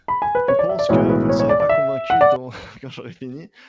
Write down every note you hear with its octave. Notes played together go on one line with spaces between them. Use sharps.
B5
G#5
B4
C#5
D5
E5
D5
B1 A2 E3 G#3 B3 C#5
B4
C#5
C#5
D5
D5
E5
F#5
D5